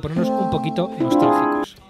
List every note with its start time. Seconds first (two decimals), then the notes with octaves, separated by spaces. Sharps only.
0.16 A3 C4
1.00 C4 E4
1.11 D4 F4
1.22 E4 G#4